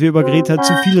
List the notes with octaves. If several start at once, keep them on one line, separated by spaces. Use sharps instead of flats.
C4 F#4 C5
C#4 F#5 B5 G6 A#6